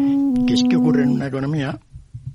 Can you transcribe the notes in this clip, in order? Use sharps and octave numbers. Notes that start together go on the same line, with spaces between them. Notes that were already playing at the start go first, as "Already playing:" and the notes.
Already playing: C#4
B3